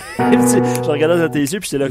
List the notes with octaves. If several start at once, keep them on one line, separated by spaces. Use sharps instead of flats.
B2 B3 A#4 F#5 G#5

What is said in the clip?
je regardais dans tes yeux, puis j'étais là.